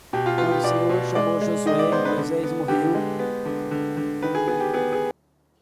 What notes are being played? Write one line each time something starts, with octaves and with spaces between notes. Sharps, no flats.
B2 G4
F4
B3 F4
G4
B2 D5
B2
G#3 D5
G#3
D#3 D#5
D5
B3 C5
B4
D3
B3
D3 G4
G#3
B3
D3
D3
D3
D#3 B4
G#4
B3 G#4
G4
B3 G#4
G#4